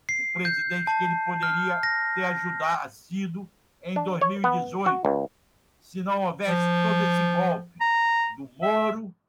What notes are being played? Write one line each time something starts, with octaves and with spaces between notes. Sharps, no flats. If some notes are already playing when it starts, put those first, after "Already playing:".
C7
G6
A5
F6
A#6
D4
C#5
B3
F#4
C#2
F3
A#5
E5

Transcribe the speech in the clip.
o presidente que ele poderia ter ajudado, sido em 2018, se não houvesse todo esse golpe do Moro,